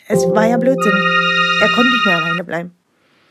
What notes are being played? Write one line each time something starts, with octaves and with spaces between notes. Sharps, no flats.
F3 G4 C5
D#6 F6 A#6